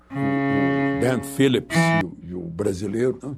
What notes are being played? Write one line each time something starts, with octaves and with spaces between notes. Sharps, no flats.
C#3
E3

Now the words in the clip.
o, o, Dan Phillips e o, e o brasileiro né?